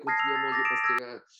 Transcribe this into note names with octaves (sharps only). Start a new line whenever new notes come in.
A5 D#6 F6 G#6 A#6 C7
E6 F7
A6
D6 A6 A#6
D#6 D7 E7
E6 G#6 A#6